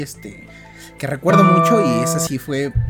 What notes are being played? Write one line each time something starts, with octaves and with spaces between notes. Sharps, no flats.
E3 D6